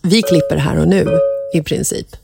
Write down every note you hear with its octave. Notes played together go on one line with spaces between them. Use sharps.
A4 C#5
A4 C#5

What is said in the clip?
Vi klipper här och nu, i princip.